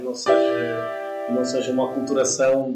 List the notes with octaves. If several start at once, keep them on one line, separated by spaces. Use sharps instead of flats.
E4 G4 D5